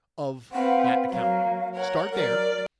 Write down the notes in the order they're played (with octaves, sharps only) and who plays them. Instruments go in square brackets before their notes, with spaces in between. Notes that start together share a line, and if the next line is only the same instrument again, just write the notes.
[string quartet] C4 B4 F5 [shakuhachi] F#5
[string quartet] F#3 A#3 [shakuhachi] F5
[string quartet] A#4 F#5 [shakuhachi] C#5
[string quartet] F#3 D5 [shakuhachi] A#4